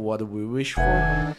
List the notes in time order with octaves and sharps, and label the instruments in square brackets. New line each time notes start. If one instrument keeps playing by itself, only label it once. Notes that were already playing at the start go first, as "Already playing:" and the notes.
[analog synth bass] F1 [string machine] D#3 D4 A4 [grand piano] B4 E5 F#5 [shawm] G#5